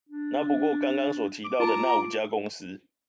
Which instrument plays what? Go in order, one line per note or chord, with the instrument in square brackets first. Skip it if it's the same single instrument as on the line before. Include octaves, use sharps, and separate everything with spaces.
[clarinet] D4
D6
[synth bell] F4 A5 D7 [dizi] A#5